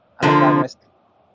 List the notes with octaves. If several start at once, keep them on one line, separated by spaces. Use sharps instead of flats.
D3 F3 A#3